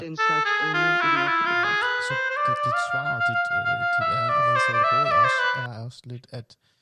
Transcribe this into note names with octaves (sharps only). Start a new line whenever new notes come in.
A4
G#4
F4
E4
F4
E4
F4
G#4
B4
C5
C5
D5
D5
F5
F5
F5
F5
F5
F5
F5
F5
E5
D5
C5
D5
E5
E5
D5
C5
B4